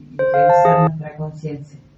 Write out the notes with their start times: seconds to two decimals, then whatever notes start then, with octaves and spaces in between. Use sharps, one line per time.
0.19 C5
0.34 F5
0.50 A5
0.65 G#4